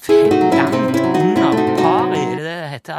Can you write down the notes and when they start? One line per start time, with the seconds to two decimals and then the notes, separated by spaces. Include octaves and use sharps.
0.09 C3 E4 G#4
0.25 A3
0.31 D#4 F#4
0.41 F#3
0.51 C3 C#4 E4
0.67 E4
0.72 C3 C4 D#4
0.88 C3
0.94 C#4 E4
1.04 F#3
1.14 D#4 F#4
1.20 F#3
1.36 C3 C#4 E4
1.52 A3
1.57 D#4 F#4
1.67 C3
1.78 D#4 F#4
1.83 F#3
1.98 C3
2.15 F#3